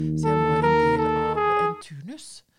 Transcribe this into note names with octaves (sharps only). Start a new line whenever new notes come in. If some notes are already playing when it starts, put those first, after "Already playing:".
Already playing: D#2 D#3
A4
A#4
A4
G#4